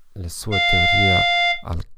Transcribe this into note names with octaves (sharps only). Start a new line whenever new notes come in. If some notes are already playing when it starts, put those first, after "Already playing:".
F5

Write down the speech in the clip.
le sue teorie al